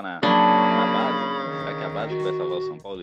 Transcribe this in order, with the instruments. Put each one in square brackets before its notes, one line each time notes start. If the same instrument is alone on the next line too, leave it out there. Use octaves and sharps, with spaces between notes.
[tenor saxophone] C#3 [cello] F#3 A#3 [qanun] D4 [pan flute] B5
[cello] D#3
[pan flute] F#4